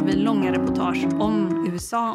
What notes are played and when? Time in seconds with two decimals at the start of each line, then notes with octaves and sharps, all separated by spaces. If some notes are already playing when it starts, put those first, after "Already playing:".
Already playing: D#3 C#4 D#4
0.42 F#2 F#3 C4
1.03 E3 C#4
1.19 D#4
1.34 E4
1.49 E4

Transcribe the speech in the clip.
vi långa reportage om USA,